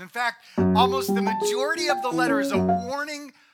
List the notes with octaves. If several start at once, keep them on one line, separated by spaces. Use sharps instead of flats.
F#2
G4
G3
A5
G#4
F4
G5
E3
C#4
F#2
F5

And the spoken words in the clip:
In fact, almost the majority of the letter is a warning